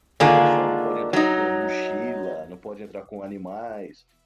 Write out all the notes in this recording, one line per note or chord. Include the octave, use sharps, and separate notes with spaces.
D3 D#3 A#3 D4 F4 G#4
F#3 D#4